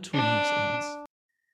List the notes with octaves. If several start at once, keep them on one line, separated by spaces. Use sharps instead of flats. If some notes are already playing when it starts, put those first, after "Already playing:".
D4